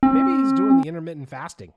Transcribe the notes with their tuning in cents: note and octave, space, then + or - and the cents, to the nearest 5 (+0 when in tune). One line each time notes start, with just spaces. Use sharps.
C4 +45